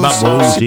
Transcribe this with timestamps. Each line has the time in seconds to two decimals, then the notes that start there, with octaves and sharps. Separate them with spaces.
0.11 F#3
0.25 E3
0.39 D#3